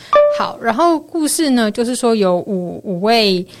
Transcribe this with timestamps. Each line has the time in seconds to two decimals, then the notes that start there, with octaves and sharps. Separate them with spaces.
0.13 D5 D6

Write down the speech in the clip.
好，然后故事呢，就是说有五五位